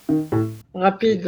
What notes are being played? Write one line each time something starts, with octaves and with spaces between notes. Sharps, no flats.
D#3
A2